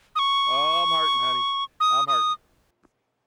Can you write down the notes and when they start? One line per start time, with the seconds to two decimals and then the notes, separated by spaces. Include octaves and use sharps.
0.16 D#6
0.19 C#6
1.80 D#6
2.08 D#6